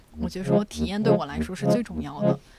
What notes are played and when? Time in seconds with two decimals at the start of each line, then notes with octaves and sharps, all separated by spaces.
0.14 D#2
0.44 C#3 F3 G#3
0.74 D#2
1.02 C#3 F3 G#3
1.31 D#2
1.61 C#3 F3 G#3
1.90 D#2
2.19 C#3 F3 G#3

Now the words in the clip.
我觉得说体验对我来说是最重要的，